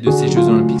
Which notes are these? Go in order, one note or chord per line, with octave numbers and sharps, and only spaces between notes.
D3 F#4 G#4
F#3
F4
A3